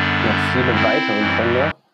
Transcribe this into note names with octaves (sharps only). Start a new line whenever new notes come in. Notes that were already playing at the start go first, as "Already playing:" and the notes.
Already playing: F#2 D3 G3 B3 D4
C4 E4
F#2 E3 G3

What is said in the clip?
noch viele weitere Gründe.